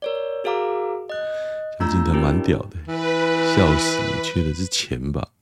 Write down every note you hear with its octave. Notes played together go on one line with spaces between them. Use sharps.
A#4 C#5 D5
F#4 G#4 A#4 F5 A#5 D6
D#5 F#6
A3 D4 F4 A#5 E6 G6
C#4 D#4 F4 G4 A#4
E3 B4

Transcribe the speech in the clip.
萧敬腾蛮屌的。笑死！你缺的是钱吧？